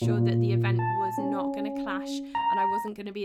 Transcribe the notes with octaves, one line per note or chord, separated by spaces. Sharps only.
A#2
A5
C#4
A#5